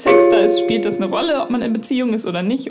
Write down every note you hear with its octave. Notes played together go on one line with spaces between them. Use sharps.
F4 G4 G#4 C#5 C#7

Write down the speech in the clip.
Sex da ist, spielt das eine Rolle, ob man in Beziehung ist oder nicht